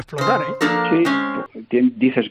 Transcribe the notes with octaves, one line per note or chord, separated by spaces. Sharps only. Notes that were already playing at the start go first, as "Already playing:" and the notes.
C#3 C5
F3 A#3 D4 A4 A#4
G#3 C4 C#4